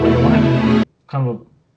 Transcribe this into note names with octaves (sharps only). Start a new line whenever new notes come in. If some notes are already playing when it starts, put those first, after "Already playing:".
Already playing: E2 B2 A3 E4
B2 A3 C#4 G#4